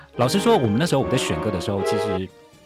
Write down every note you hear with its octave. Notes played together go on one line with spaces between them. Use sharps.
D#3 C4 G#4 G5
F3 F#3 D4 D#4 C#5
G4 G#4 A#4 C5 E5 G#5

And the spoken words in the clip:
老实说，我们那时候我在选歌的时候，其实